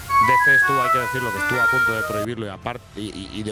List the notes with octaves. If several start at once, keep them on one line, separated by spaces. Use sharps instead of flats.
C#6
B5
G#5
F#4
E5
B4
B4
D4
A#4
A#4
A#4
D#5